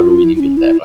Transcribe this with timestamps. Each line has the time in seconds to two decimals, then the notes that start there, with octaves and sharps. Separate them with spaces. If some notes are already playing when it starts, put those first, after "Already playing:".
Already playing: F4
0.24 E4
0.36 E4
0.40 C#4
0.57 E4